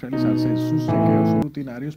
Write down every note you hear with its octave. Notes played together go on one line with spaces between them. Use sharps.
B2 D#4
A2 E3